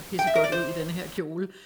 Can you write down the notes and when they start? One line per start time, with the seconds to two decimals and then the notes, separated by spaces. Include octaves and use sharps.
0.19 G5
0.27 E5
0.35 A#4
0.44 D5
0.52 C5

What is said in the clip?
pisse godt ud i denne her kjole.